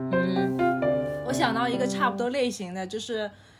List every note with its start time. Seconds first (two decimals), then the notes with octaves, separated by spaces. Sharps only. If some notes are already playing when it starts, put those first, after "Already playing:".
Already playing: C3
0.13 C5
0.35 C3 G4
0.59 F4
0.82 D2 D5
1.28 C3
1.73 G3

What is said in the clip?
嗯，我想到一个差不多类型的，就是